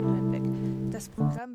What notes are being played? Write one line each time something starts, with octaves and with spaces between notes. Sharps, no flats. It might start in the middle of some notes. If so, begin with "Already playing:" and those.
Already playing: C3 G3 E4 A4
D3 A3